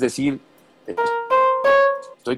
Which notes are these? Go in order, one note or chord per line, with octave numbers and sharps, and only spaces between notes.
A#4
C5
C#5